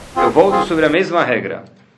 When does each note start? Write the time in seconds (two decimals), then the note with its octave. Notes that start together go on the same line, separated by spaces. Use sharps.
0.16 C4 F4 G#4
0.50 C4 F4 G#4